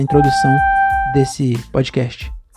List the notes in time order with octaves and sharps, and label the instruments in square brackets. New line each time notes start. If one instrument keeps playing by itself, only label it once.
[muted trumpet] G5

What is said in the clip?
introdução desse podcast.